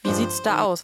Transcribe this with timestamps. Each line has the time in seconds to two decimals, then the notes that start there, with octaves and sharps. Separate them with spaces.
0.05 G2 F3 G#3 D4 C5
0.49 D#3